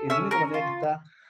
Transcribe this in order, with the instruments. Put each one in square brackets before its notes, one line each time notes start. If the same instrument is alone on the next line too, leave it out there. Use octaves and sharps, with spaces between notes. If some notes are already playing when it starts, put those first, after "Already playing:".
Already playing: [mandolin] A4
C#4 E5 E6
C#4 A#4 A#5
F4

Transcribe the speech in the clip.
La única manera que está